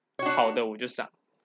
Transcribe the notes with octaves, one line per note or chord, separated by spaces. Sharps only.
D4 F#4 C#5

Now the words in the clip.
好的我就赏，